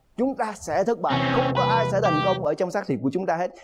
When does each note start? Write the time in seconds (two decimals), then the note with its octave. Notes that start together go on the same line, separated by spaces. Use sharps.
1.11 E2 C3 C4 C#4
1.57 G3 A#3 B4
2.06 G4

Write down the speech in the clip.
Chúng ta sẽ thất bại. Không có ai sẽ thành công ở trong xác thịt của chúng ta hết.